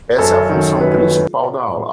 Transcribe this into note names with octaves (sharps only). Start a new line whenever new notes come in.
F#2 A4
D#3 F#3
F#2 B4
F#3